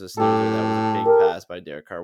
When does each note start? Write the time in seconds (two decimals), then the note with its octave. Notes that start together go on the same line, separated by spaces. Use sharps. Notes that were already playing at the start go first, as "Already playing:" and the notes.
0.17 A2 G4 A4
1.05 G4 A#4